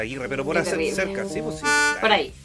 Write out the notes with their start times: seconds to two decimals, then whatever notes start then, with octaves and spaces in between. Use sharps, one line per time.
0.23 G3
1.30 D#3
1.64 D4 A4